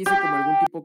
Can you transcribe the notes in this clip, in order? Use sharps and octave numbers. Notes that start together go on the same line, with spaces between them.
G4